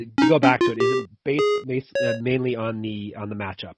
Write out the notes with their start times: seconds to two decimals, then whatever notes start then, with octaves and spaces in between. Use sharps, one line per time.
0.18 C#4
0.22 D#4
0.42 C#4
0.61 F4
0.80 G4
1.39 G#4
1.95 C#5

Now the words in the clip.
to go back to it? Is it based, based uh, mainly on the on the matchup?